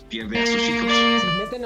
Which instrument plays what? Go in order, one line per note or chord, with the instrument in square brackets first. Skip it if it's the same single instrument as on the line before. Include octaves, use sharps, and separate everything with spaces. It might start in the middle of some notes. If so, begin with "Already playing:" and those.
[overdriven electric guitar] A#3
[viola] D5